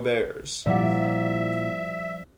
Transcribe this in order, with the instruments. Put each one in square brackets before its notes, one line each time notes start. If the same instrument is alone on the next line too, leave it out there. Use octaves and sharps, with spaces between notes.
[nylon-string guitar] A#2 E4 F#5 [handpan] F3 G3 D5 [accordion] E5